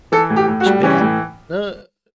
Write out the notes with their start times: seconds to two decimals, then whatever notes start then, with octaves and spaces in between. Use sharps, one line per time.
0.12 E3 A4
0.30 A2
0.36 G4
0.48 A2
0.60 F#4
0.66 G3
0.83 E3 C#4
1.01 A2